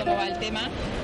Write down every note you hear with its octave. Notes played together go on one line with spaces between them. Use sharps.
F4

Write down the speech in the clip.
cómo va el tema,